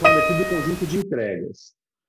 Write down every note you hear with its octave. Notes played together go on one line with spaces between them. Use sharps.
D#5 D#7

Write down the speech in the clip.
falando aqui do conjunto de entregas.